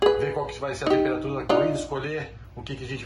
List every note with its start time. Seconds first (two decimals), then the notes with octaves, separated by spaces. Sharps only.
0.02 G#4 B4
0.86 D#4 G4
1.49 D4 D#4 F4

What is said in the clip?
ver qual que vai ser a temperatura da corrida, escolher o que, que a gente